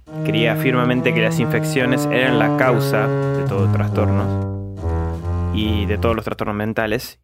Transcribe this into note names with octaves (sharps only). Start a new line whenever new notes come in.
D#3
E3
D#3
D3
D3
C#3
G#2
G2
E2
F2
F2